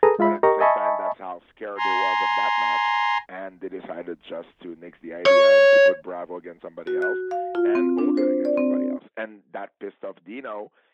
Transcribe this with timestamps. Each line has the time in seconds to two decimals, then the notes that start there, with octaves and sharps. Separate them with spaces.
0.03 G#4 A4 B4 A#5 D#6
0.19 G#3 F4 E5 B5
0.43 G4 A#4 D#5 A#5 C#6
0.60 D#5 E5 G#5 A5 B5 C#6
1.78 G#5 A#5 C6
5.26 C#5
6.87 F#4
7.02 F#6
7.31 F5
7.55 F4
7.75 C4
7.98 D4
8.17 C5
8.45 D5
8.57 C4